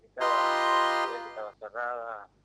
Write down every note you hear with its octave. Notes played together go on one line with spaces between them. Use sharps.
F4 G4 B4 D#5 A#5 C6